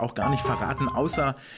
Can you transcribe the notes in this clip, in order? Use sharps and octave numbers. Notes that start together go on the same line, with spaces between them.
C#2 F#2 B2 D#5 G#5 C#6
D4 G4 A#5
C6 F#6
C2 C3 F5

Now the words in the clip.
auch gar nicht verraten, außer